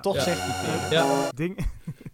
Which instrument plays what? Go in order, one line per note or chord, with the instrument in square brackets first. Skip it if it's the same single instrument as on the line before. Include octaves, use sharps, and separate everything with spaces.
[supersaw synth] F#2 F#5 F6
[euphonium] C#3 [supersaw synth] E3 D5 F6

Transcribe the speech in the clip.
toch Ja. zegt hij het weer, hè? ja, Ding,